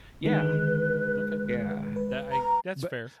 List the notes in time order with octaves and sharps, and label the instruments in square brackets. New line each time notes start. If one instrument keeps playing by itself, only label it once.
[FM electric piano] D3 D#3 G#3 [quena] B4
[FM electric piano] B4
[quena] A#5